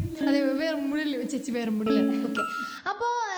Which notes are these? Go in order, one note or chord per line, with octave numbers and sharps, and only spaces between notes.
C#4 D#4
A3 C#4
E6 F6